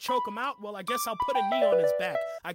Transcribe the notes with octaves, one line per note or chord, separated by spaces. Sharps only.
B5
D6
B5
G5
E5
D5
B4
D5
E5